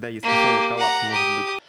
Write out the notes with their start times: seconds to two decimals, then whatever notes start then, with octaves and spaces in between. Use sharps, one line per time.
0.23 A#3 G4
0.78 F#5 A#5
1.11 G4 D#6